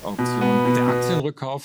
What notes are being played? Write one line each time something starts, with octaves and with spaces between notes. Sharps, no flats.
B2
B3
B2
B2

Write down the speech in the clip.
Auktionen. Der Aktienrückkauf